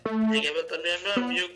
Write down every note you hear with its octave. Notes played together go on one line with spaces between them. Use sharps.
A3
B3